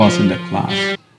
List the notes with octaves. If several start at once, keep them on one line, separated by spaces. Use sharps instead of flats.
F3
G3